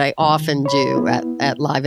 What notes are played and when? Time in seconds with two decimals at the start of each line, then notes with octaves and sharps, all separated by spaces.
0.21 C#2 D#3
0.66 C#5 B5
0.96 B3 E4